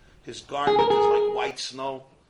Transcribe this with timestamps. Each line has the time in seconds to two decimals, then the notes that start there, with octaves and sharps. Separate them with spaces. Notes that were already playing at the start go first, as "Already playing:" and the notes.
0.67 G#4
0.79 A#4
0.90 G#4